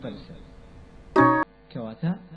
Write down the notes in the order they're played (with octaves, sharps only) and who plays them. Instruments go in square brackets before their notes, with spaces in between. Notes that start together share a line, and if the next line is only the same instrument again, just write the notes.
[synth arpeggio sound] B2 C#4 F#4 [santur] D#4 C#5